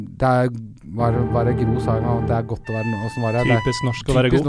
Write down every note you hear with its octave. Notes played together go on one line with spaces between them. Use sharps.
D#2 A2 G4
A5
B5